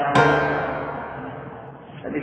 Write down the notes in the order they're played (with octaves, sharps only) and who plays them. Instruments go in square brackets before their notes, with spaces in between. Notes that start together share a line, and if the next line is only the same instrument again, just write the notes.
[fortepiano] D2 D3 A#4 [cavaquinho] C5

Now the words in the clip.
أنا هذيك